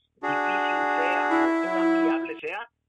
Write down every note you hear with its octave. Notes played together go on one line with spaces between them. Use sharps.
D4 F#4 G#4
E4
F#3